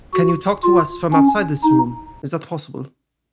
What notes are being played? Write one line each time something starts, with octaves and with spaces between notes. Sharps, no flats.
F#4
F4
C#4
D#4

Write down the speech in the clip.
Can you talk to us from outside this room? Is that possible?